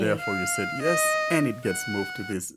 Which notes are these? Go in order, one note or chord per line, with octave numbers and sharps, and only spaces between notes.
F5
D#5
F#5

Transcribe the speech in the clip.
therefore, you said yes, and it gets moved to this